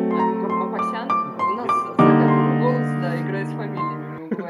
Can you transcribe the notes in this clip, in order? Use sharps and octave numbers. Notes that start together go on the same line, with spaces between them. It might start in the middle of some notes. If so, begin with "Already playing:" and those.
Already playing: F#3 A3 C4
C6
A#5
C6
D6
D6
C6
D6
D3 G3 A#3 D#4 D6
C6
C6